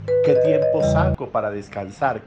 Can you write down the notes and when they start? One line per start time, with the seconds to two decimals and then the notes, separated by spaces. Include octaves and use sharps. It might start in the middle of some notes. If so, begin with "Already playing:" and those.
Already playing: G#2 D#3
0.08 B4
0.26 B4
0.35 D#5
0.45 C#5
0.62 D#5
0.80 E2 C#3 E3 G3 D#5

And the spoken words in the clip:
¿Qué tiempo saco para descansar?